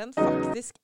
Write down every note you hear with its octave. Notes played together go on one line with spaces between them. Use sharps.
E2 C#3 F#3 B3 D#4 D#5